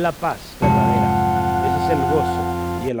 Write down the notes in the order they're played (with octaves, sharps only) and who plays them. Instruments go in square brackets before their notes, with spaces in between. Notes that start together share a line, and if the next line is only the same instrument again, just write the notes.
[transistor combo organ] F2 F4 [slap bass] G#2 C3 F#3 [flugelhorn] F#5 [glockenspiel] A5 C#7